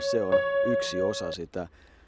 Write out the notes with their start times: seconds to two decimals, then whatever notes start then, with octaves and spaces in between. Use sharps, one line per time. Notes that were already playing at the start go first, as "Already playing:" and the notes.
Already playing: C#5
0.32 C#5